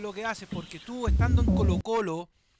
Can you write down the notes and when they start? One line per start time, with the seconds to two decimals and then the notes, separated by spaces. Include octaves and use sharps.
1.07 B1
1.20 F2
1.34 C#2
1.48 F#3
1.62 D#2